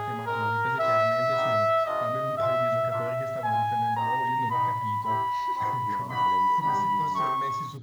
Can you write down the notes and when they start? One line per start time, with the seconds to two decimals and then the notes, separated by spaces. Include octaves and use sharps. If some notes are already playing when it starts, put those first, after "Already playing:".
Already playing: G#4
0.26 G#3 C4 D#4 A#4
0.79 C4 E4 G4 E5
1.33 B3 D#4 G4
1.85 G3 A#3 D4 F4 D#5
2.38 G#3 C4 F4 E5
2.91 A#3 D4 F4 E5
3.44 C4 F4 G#5
3.97 C4 D#4 G4 A#5
4.50 B3 D#4 G4 B5
5.03 C4 E4 G4 B5
5.56 C4 D#4 F#4 B5
6.08 A#3 D#4 F#4 B5
6.61 G3 B3 D#4 G4 B5
7.15 A3 C4 E4 G4 C#6